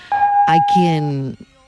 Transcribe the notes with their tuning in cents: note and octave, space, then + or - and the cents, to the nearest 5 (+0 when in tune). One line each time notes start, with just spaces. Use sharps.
G#5 -35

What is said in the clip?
hay quien